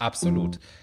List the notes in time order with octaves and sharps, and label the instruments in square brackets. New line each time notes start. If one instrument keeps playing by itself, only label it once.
[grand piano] F2